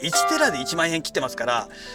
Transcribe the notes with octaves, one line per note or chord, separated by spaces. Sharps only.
G4 F5 F6